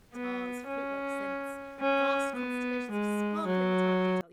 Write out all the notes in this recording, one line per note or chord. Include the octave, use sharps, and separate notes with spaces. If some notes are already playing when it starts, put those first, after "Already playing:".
B3
C#4
C#4
B3
G#3
F#3